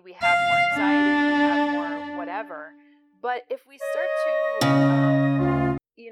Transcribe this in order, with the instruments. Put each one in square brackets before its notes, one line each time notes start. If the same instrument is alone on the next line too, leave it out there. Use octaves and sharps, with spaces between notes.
[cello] F5
D4
[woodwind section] C#5 D#5
[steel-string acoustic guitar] C#3
[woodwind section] D2 F4